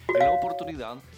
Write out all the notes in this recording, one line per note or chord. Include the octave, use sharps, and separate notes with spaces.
F#4
C#5
F5